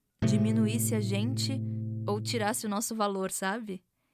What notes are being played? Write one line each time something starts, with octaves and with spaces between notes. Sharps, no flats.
A2 C3 A3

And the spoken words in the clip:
diminuísse a gente ou tirasse o nosso valor, sabe?